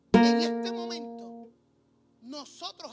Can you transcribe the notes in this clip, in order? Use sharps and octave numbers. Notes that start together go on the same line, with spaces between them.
A#3 A#4